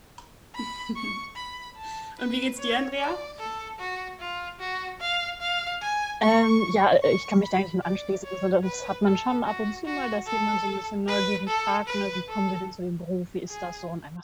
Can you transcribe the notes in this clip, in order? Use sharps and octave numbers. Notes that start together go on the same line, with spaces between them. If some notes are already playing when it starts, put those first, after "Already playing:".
B5
C#6
B5
A5
B4
C#5
D5
A4
F#4
F4
F#4
F5
F5
G#5
C#6
C#6
B5
D5
C#5
B4
A4
F#4
F#4
A4
B4
A4
B4
A4
G#4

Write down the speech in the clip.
und wie geht's dir, Andrea? Ähm, ja, äh, ich kann mich da eigentlich nur anschließen. Also das hat man schon ab und zu mal, dass jemand so ein bisschen neugierig fragt, ne, wie kommen Sie denn zu dem Beruf, wie ist das so und einfach